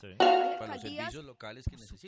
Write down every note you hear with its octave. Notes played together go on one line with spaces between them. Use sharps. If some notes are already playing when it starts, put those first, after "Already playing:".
F#4 F5